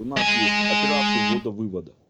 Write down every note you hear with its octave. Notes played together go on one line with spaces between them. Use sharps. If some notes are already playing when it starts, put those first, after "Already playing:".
G#3 G#5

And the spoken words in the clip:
У нас есть операции ввода-вывода,